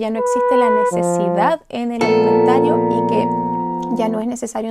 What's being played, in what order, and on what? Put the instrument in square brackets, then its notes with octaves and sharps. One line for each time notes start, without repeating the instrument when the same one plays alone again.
[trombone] B4
F3
[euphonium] A#2 [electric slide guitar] F3 B3 [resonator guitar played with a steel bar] A4 [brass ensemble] A#5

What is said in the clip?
ya no existe la necesidad en el alimentario y que ya no es necesario